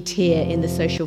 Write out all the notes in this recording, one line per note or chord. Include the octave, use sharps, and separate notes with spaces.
F2 C3 F3